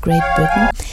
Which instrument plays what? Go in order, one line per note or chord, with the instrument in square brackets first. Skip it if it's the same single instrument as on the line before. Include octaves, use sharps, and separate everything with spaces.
[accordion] G5
C#5 F5
G5
C3 G3 F5 G#5